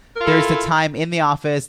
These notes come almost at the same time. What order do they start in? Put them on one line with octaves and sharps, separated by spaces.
A#4 F4 A4 E4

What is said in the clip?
There's the time in the office.